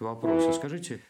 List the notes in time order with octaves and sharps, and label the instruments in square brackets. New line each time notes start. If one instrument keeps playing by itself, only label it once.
[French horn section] E3